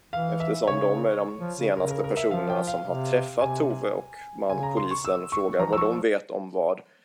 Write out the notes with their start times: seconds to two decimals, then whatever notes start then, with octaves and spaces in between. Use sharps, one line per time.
0.12 E3 F5
0.40 E5
0.67 C#3 C#5
1.40 F3
1.58 C#3
1.77 C#3 A#4
1.91 A#4
2.04 A#4
2.17 E5
2.31 F3 F5
2.50 G5
2.67 F5
2.86 C3
3.40 C3 G#5
4.50 C#3 G#5
4.63 A#5
4.77 C6
4.91 C#6
5.05 E6
5.32 C#6
5.59 F3 A#5
5.66 E3
5.73 F3 C#6 E6